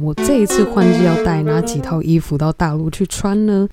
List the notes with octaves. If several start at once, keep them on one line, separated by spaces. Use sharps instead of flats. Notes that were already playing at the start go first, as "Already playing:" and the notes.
A3 F#4
D4
C4 F#4
A#3
A3 A#3
G3
A3
G3
A3
A#3
C4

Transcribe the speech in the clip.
我这一次换季要带哪几套衣服到大陆去穿呢？